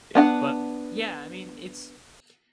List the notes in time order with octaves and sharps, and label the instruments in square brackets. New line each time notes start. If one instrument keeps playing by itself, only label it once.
[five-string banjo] B3 D4 F#5